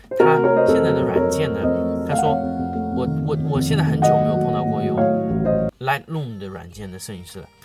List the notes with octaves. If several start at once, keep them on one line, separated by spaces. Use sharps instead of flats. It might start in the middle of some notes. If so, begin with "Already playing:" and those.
C5
C3 F#4 A#4
A3
A#4 C#5
A3 C5 D#5
F2 A4 C5
F#3
F2
F2 A#4 C#5
F#3
A3
F2 C5 D#5
A3
A3
A3 F5
F#5
F2 C#5 F5
F2
F2
A3
F2
D#3
D#3
F2
F2
D#3
A3
F#3 D#5 F#5
A#3
F#3
F#3
A2
F#3
A2 C#5 F5
A2
A1
C5 D#5